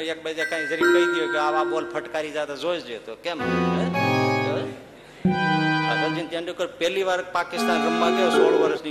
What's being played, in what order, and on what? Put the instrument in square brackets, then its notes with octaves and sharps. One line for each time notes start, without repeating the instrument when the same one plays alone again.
[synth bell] G6 B6
F4 F6 G6
[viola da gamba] F2 F#4 [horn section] B3
[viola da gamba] A2 C3 D#4 [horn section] C#5 G#5
[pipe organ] D#3 B4 G5 [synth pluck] F#3
[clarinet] A#3 [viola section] G#4 F#5 G#5
[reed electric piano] F#4
[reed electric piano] D4 F#4 A4 [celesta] G4 F6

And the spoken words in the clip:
એક બીજા કઈ જરી કહી દો કે, આવા બોલ ફટકારી જતા જોઈજે તો કેમ છે હે? આ સચિન તેંડુલકર પહેલી વાર પાકિસ્તાન રમવા ગયો, સોળ વર્ષની